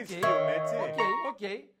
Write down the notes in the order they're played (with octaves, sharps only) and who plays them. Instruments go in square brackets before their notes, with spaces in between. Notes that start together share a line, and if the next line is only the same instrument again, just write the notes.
[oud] D#3 [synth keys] C#5 E5
[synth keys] A#5 C#6